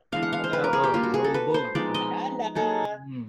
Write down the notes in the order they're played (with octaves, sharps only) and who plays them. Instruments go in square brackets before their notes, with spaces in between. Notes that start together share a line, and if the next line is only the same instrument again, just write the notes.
[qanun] E3 G#3 B3 D4 F5
F#5
F5
C5
B4
A#4
G#4
G4
G3 A#3 D4 F4
F#4
G#4
A4
B4
C5
F3 G#3 B3 D#4 D5
D#5
F#3 A#3 D#4 A4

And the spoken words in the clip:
baga, Oo, nauubog, 'di ba? alala, Mm.